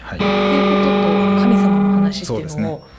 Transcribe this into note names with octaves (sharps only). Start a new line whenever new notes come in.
G3 G#4 D5